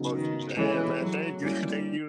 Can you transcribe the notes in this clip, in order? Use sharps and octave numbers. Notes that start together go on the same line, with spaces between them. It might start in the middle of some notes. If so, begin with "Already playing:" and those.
Already playing: C#3 F#3 B3 D#4
D#3
E3 G#3 C#4 E4 A4 C#5
F#3
G3 A#3 C#4 E4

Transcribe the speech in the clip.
quote you. That Damn, man. Thank you. Thank you